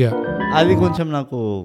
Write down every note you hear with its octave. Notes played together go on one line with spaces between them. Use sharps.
A#3 D4 F4 A#4 B4 F#5
D2 F3 B4 D5 G6
G#3 C#4 F#4 B5 G#6 A6
D4 D#4 A4 D5
F2 G#2 F3 F#3 A#3 D#4
G5 B5 D#6